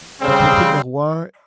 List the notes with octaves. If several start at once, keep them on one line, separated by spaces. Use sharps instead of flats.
C#3 G3 C4